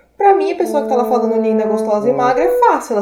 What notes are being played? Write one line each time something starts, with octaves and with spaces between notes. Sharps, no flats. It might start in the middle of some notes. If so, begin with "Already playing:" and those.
G4
A3
C#3
B4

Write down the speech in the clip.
Pra mim, a pessoa que tá lá falando linda, gostosa e magra, é fácil ela